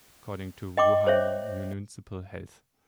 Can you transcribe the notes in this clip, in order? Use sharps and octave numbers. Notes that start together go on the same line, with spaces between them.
D#5 G5 C6 D6
C5 C#5 E5